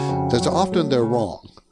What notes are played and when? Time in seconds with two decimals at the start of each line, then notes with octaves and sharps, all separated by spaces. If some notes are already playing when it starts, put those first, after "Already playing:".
Already playing: C#3 F#4
0.09 F2
0.40 F#3
0.72 A3
1.02 C#3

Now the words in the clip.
because often they're wrong.